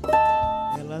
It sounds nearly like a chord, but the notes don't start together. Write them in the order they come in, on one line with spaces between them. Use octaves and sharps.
E6 D#5 A5